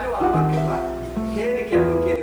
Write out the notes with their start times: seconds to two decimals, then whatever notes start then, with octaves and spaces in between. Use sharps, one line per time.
0.20 D4 D#4 F4 G4 F#5 A5
0.33 D#3 C4 D#4
0.57 E5
1.16 A3
1.70 E2 F4 D7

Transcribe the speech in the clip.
أنا وأنا مركب بعد. كيني كيني من كيني